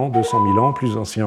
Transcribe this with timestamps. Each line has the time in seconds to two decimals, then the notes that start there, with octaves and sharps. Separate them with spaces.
0.14 F#5
0.22 A#4
0.30 B5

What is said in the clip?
ans, 200 000 ans, plus ancien